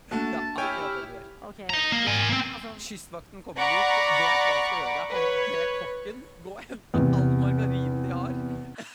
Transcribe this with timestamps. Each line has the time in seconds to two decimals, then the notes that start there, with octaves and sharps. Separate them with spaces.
0.11 A3 A#3 D4 F#4 A5
0.58 E4 G4 C#5 G5 G#5 F6
1.70 D#5 A#5
1.92 A#3
2.07 A#4 G#5
2.29 A#3 C4
3.57 D5 F#5 A#5 B5 C#6 D6
5.10 B4 C#5
6.94 E2 C3